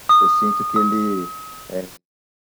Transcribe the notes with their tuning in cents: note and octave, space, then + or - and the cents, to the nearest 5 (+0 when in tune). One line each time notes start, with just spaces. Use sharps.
D#6 -20
D#6 +40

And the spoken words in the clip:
Eu sinto que ele é,